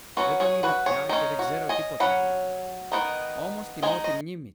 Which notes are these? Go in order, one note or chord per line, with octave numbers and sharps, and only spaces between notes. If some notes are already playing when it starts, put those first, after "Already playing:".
F#3 C#4 F#4 B4
G#4 C#5
F#4 B4
G#4 C#5
G#3 C#4 D#4
F#4
D#5 G#5
F#3 C#4 F#5 B5
D#3 B3 D#4
G#3 D#4 D#5 G#5
D#5